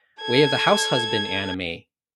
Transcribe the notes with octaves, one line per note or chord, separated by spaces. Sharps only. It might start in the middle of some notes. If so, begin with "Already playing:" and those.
A4 G#6